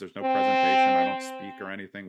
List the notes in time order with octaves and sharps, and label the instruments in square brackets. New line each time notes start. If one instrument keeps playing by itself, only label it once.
[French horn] C4